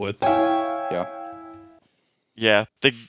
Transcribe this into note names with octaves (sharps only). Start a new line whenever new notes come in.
E4 C#5 F5 G5 G#5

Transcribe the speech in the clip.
with. Yeah. Yeah, they